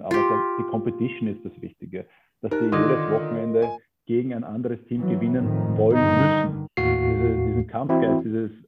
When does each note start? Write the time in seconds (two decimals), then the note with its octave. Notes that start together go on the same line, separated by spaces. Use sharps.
0.11 F4 G4
2.51 D#4 G4 A#4 F#6
2.72 D3 D#3 F4 D#5 C6 D6 D#6 G#6
3.17 A#4
3.62 G#5
4.98 E3 F#3
5.37 F2 A2 D#3
5.93 G2 D3 D#3 D#4
6.77 D#2 A2 F#4 F5 C7
7.89 E3 C4 E4 F#4